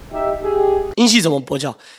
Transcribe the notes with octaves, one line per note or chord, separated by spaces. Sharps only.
D#4 G4 E5
G4 G#4